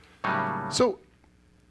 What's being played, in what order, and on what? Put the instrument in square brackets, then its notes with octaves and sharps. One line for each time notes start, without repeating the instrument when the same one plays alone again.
[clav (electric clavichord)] A2 C#3 F#3 G3 A#3 D#4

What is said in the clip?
So,